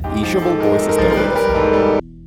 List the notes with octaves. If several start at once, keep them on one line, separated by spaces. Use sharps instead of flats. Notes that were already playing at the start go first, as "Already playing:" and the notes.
G#2 G4
F3 G4
G#2 A4
G#3 A#4
G#2 A4
A#4
F3
A#4
G3 B4
G3 A#4
G#2 A4
G3 A4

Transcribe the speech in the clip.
И еще был пояс астероидов.